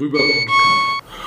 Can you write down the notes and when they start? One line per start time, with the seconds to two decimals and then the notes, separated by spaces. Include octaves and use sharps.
0.16 C#7
0.49 C#6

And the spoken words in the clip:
rüberbringen kann.